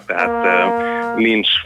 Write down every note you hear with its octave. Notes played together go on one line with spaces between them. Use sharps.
A#3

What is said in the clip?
Tehát eh, nincs